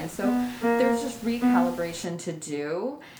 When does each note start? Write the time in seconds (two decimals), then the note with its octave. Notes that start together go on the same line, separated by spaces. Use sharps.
0.23 B3
0.62 A#3
1.41 B3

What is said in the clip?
and so there's just recalibration to do